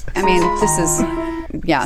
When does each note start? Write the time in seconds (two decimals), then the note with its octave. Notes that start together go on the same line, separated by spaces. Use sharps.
0.23 G#3 A#5
0.42 F4 B5
0.61 D#3 A#5
0.80 F4
0.98 E4
1.16 E4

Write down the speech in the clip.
I mean, this is, yeah.